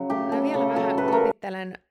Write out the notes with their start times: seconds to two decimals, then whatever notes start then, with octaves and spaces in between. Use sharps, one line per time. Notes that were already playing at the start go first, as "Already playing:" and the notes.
Already playing: C#3 F#3
0.10 A3 G4
0.32 C#3 A4
0.54 C#3 A4
0.75 F#3 A4
0.98 A3 B4
1.08 A4 A#4